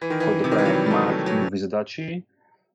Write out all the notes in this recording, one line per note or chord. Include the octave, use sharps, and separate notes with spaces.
E3
D#3
E3
C3
D#3
E3
F#3
G3
G3
A3
F#3
F#3